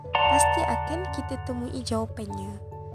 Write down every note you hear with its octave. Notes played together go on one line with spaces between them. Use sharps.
D5 F#5 A5 A#5 C6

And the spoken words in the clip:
Pasti akan kita temui jawapannya.